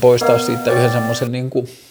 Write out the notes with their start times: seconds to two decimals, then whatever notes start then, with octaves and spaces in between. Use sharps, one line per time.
0.21 B3 A#4 D#5 F5
0.68 C#5 D5 G5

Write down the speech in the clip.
poistaa siitä yhden semmoisen niin kuin